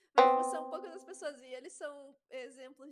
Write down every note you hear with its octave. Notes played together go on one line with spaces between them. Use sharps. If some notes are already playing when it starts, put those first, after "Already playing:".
B3 C4